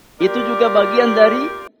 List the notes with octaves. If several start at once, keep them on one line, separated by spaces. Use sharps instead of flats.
A#3 F4 G4 A#4 D5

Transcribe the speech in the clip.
itu juga bagian dari